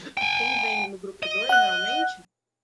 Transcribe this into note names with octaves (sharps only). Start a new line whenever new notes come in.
G5 G#5
D#5
F#5 F#6